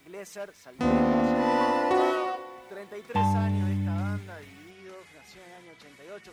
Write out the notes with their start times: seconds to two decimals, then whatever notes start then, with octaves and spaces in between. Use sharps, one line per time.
0.81 D#2 B3 C4 D4 F4
1.37 B4 A5 B5
1.91 F#4
3.15 G2 A5 C6